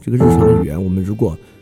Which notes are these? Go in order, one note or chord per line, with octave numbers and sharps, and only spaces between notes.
E2 A4
A4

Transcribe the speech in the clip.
这个日常语言，我们如果